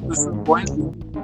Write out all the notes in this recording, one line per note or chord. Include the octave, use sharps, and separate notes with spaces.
C2
D3
G#2
A#3
C#2
C#2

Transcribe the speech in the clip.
Point